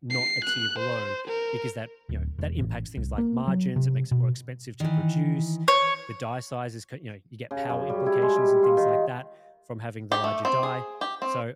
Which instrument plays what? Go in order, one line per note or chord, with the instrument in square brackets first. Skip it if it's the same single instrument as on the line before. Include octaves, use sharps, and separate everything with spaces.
[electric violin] C7
F#6
C5
A#4
[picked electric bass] D1
E1
A1
C2
A#3
F#3
C3
B2
[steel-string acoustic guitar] D#3 E3
[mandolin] C#5
[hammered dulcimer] C#3
F#2
G3
E4
G#3
G3
F4
D#3
[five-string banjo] G4
A3
C4
G#4
G4
C4